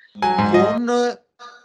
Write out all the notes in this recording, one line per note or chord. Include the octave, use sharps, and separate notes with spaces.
F#3 G#5
G#2
D#5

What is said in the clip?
mm. con